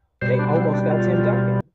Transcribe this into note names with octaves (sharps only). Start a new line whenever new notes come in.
B2 G3 C5
D4
C4
D4
F4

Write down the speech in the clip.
they almost got Tim Duncan.